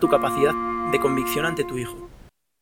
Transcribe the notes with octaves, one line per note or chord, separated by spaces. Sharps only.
A#3 F4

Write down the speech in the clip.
tu capacidad de convicción ante tu hijo.